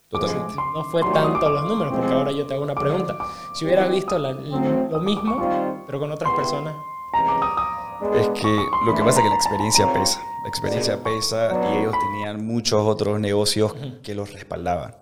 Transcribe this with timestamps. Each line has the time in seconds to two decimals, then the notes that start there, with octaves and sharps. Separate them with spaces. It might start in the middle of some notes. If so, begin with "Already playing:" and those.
0.15 A2 F3 G#3 D6
0.58 C6
1.01 D#3 F#3 A3 D4 G4 C6
1.13 C#6
1.24 D#6
1.35 D6
1.46 D6
1.90 A2 F3 G#3 C4
2.76 D3 F3 G#3 D6
3.20 D6
3.64 E3 G3 C4 E4 G4
4.08 D#6
4.51 A2 F#3 A3 C4
4.95 D#6
5.06 D6
5.17 D6
5.27 C#6
5.38 D#3 G3 C4 F4 C#6
6.26 G#3 B3 E4 G4 C6
7.13 C3 E3 G#3 C#4 A#5
7.28 D6
7.42 D#6
7.57 D#6
8.00 G#3 B3 D4
8.44 C#6
8.58 C#6
8.73 C6
8.88 E3 A3 D4 B5
9.02 C6
9.16 A#5
9.32 A5
9.46 A5
9.60 A5
9.75 G#3 C4 F4 A#4 C#5 A#5
10.62 B2 G#3 B3 D4
11.05 C#6
11.49 B2 F#3 B3 D4
11.93 B5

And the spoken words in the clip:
Totalmente. Entonces, no fue tanto los números, porque ahora yo te hago una pregunta. Si hubieras visto la- lo mismo, pero con otras personas. Es que lo que pasa es que la experiencia pesa. La experiencia pesa y ellos tenían muchos otros negocios que los respaldaban.